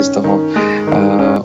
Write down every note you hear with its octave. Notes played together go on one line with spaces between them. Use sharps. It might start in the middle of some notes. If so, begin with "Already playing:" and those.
Already playing: D#3 C#4
D#3
G#3
D#3
C#4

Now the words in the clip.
je z toho uh,